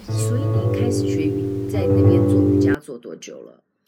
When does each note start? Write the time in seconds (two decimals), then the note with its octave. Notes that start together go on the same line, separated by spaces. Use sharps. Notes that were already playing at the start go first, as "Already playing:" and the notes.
0.08 A2
0.41 A2
0.54 G2 A#2
1.74 G2
1.90 A2
2.04 G2 A#2